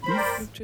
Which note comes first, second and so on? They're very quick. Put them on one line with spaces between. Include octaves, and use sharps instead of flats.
B5 C5 A#4 G5 D5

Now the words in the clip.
bis